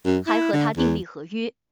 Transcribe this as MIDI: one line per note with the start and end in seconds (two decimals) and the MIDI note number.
0.05 0.19 42
0.27 0.51 64
0.53 0.68 50
0.77 0.95 40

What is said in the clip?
还和他订立合约，